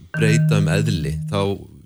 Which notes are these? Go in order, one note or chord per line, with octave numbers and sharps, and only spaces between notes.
D#3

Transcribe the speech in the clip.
breyta um eðli. Þá